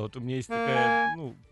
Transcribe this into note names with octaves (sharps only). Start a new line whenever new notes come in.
A#3
G#5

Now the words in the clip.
Вот у меня есть такая, ну,